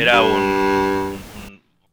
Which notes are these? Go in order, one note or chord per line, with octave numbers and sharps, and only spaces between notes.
G2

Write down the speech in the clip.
Era un. un, un